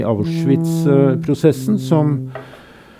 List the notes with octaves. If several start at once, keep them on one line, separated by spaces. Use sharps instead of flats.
E3
C3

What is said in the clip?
Auschwitz-prosessen, som,